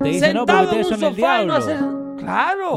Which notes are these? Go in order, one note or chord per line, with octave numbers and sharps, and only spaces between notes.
C#4
G#4
D#5
C#4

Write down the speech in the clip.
te dicen no, porque en ustedes un son el sofá y no diablo. hacer... Claro.